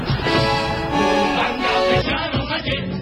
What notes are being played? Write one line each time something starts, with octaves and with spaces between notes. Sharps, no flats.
E4 A4 C#5 E5 G#5
D4 F#4 C#5 G#5
F#4 A4 C#5